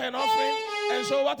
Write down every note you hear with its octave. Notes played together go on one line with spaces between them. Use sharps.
A4
G#4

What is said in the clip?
and offering. And so what